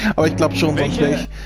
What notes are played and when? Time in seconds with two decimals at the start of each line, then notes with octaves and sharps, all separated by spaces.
0.21 G#2 F#3 C#4
0.54 G#2 F#3 C#4
0.86 F#2 F3 B3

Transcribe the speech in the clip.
Aber ich glaube schon, sonst wäre ich,